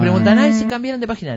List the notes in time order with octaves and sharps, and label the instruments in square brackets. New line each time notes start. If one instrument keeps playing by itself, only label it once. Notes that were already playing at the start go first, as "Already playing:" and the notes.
[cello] A3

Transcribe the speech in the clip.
preguntan, ay, se cambiaron de página.